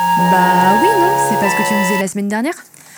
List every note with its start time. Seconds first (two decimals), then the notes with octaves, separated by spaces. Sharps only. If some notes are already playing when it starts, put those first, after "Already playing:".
Already playing: F3 G#5 A#5
0.18 C#2
0.60 C#3
1.01 C#2
1.43 F#3 A5 B5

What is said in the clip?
Bah oui, non, c'est pas ce que tu me disais la semaine dernière.